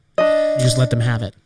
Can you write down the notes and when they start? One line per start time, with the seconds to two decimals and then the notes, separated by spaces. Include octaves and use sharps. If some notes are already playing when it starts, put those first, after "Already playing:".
0.18 D4 D#5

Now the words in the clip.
You just let them have it.